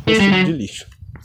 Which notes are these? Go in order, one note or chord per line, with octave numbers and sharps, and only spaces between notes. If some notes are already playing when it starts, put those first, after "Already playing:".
A3
G3
F#3